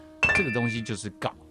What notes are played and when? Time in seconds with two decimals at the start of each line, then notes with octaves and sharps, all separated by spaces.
0.23 E7
0.29 A6
0.35 D7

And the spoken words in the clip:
这个东西就是搞。